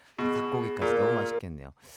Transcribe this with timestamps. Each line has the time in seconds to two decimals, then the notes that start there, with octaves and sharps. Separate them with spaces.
0.18 B2 G#4
0.82 A#2 A#4